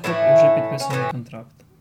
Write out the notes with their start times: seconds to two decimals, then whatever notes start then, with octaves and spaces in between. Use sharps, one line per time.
0.04 A2 E3 A3 E4
0.80 C#4
0.90 A2 E3 A3 B3